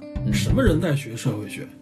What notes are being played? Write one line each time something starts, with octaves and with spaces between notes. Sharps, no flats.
C3
G#2
A#2
A#2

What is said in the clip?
嗯什么人在学社会学？